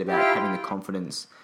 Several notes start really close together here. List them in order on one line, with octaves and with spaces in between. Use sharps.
G4 E4 F4 G5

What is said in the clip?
about having the confidence